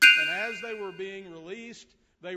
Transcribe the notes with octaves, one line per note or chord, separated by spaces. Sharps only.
F#6 G6 C7 D7 D#7 F7